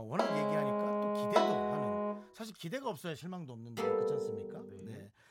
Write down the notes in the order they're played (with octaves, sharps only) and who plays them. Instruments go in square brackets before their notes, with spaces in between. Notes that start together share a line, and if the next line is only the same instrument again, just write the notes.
[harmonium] G#3 [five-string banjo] C4 C#4 E4
[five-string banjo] E4 F#4 B4
[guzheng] G3 A#3 B3 A4